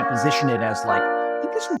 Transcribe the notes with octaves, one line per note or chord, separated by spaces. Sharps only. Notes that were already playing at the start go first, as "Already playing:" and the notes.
Already playing: A#3 C#4 F#4 A#4
D4 F4 A#4 D5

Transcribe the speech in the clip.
to position it as like, I think this is